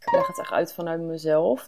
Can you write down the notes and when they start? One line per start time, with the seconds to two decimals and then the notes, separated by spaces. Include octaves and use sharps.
0.07 A#5
0.14 C#5
0.20 C6